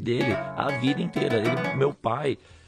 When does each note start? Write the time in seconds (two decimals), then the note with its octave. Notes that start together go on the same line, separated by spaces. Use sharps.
0.21 C#4
0.30 F#2 C#3 E4
0.69 C#4
0.87 B3
1.16 B3 E4
1.30 B3 E4
1.44 F#2 E3 B3 E4
1.57 B3
1.64 C#4